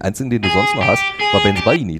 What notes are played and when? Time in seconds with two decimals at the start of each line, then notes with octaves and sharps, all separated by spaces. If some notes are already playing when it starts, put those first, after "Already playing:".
0.44 G#4
0.81 G4
1.19 G#4
1.56 G4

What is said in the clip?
einzigen, den du sonst noch hast, war Benz Baini.